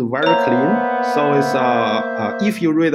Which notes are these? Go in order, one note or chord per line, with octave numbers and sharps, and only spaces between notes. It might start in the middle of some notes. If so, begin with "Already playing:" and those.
A#3 B3 C5 C#5 E5 A#5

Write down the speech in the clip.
very clean. So it's uh, uh, if you read